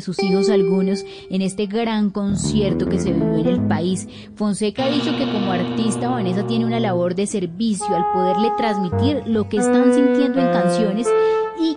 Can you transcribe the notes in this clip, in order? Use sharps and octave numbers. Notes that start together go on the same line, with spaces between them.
G4
D#1
D2
E2
F2
C#2
A3
B3
G#2
B2 A#3
G#4
G2 A#3
B3
F3
A4